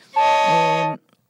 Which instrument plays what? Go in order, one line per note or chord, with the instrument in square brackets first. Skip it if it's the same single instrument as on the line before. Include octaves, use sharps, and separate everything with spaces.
[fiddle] C#5 D#5 [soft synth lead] A5